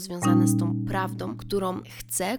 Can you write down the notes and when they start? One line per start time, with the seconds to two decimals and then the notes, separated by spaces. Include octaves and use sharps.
0.22 A#2 G3 C#4 D#4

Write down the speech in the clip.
związane z tą prawdą, którą chce